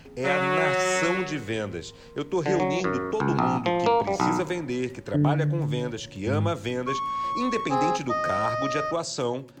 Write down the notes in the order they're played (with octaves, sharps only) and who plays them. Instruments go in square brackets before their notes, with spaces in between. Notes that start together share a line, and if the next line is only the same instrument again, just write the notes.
[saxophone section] F#3
[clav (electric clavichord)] D3
F#3
F#2
C#2
A#1
F3
A#3
G3
B1
[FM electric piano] D3
G#2
[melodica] C#6
C4 G#4
D#5